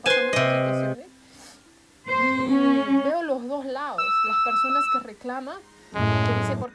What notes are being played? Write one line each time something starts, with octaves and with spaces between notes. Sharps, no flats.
B4 C5 G#5 C6 E7
C3 D#5
C5
C#4
E6
F#2 A2 G#3